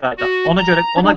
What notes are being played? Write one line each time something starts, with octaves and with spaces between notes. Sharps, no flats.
F#4
A#5